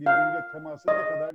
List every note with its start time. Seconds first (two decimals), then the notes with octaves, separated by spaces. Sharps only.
0.06 F5
0.88 D#5